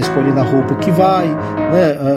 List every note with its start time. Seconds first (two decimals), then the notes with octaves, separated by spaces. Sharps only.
0.02 A1 F#4
0.21 D#3
0.41 A1 F#4
0.60 G#2
0.79 A1 D#4
0.99 D#3
1.18 A1 D#4
1.38 G#2
1.57 B1 D#4